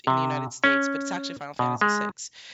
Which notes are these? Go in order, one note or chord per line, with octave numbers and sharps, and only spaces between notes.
C3
C#4
B2
G#3